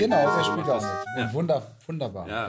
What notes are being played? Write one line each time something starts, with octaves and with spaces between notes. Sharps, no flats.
D4 G5 A5
G#3 F#4 A#4
F#4
G4 D#5
F#5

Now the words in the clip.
Genau, der spielt auch mit. Ja. Und wunder, wunderbar, Ja.